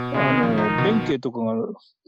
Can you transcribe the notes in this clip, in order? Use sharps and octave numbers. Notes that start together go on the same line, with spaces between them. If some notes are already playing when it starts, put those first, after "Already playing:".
Already playing: B2
C#3 G#3
D#3
F3
F3 D#4
D#3
B2